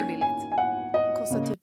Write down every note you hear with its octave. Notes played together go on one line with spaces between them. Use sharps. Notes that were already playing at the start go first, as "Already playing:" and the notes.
Already playing: D#3 A#3 C#4 G#5
G#5
G#5
F#5
D#5
C#3 A#3 C#4